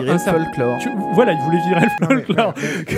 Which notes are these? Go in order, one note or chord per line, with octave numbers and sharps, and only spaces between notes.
D#3 F#3 A#3 D4 G#5
F#3 B3 E4 G#5
D#3 G#3 C#4 F4 G#5
F#3 B3 E4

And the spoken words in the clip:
virer un le cer- folklore. tu- voilà, il voulait virer le folklore.